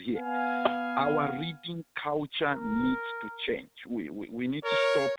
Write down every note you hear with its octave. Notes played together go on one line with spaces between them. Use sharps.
B3 F5 G#5
A#4
A#4 C#5